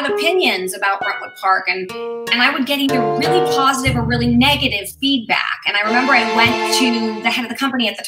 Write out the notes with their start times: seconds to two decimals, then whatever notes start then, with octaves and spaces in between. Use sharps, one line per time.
0.09 G#4
1.01 F#5
1.89 A#3
2.27 C#5 A#5
2.89 D3 F4
3.23 D#3 C4 D4 A#4 F#5
3.86 D#2 B2 D3
5.84 A3 F4 A4 A5